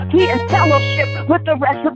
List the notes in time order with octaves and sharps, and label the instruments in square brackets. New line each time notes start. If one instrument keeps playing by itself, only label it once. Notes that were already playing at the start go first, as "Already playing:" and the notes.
Already playing: [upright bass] F#2
[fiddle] A#4
[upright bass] G#2 [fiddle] C#5
[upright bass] A#2